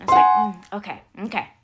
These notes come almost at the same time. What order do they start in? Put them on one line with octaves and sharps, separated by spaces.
C6 F#5 G#5